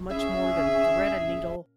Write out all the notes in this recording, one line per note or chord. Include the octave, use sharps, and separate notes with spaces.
C#4 G#4 E5